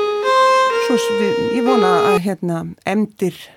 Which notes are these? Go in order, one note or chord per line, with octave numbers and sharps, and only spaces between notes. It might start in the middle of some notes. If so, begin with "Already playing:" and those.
Already playing: G#4
C5
A#4
G#4